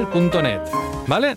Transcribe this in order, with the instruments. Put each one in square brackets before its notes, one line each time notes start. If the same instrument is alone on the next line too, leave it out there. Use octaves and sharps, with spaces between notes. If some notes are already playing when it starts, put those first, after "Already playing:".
Already playing: [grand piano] G3
C5
D#4 D#5
C#3 C6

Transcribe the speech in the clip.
¿Vale?